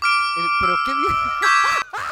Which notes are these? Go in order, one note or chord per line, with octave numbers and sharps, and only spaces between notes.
D6 F6 D7
E6
C#6 D6 E6 G6 G#6 B6